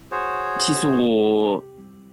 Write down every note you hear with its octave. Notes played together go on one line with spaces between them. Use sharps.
F#4 G#4 C5 C#5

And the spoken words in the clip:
其实我